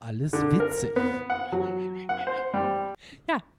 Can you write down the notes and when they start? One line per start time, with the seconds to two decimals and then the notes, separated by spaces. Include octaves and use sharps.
0.33 D3
0.60 A#4
0.96 B3
1.30 F#5
1.52 F#3
2.09 F#5
2.27 C5
2.54 G3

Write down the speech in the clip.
alles witzig. Ja,